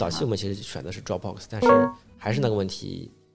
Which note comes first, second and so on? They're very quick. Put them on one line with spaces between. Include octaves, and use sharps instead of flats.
B3 A#4 C#5